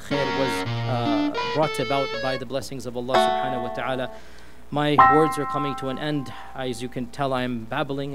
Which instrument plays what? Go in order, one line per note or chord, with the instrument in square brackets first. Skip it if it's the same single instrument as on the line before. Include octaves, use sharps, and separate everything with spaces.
[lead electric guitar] C#4 A#4
A#2
D4
A#4 B5
A4
C#5
[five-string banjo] A3 F#4
[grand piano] G5 C6 E6 A#6